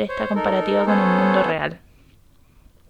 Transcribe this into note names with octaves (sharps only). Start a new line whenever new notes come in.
C5 C#5
D#4 A4 A#4
B3 C#4 A4 C5 C#5